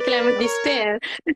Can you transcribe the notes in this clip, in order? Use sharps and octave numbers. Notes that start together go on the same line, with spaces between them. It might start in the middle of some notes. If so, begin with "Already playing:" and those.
Already playing: B4 D5
A#4 C#5